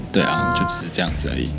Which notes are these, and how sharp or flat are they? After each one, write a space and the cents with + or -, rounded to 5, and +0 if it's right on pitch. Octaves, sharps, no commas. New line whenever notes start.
F4 -5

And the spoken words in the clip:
对啊，就只是这样子而已。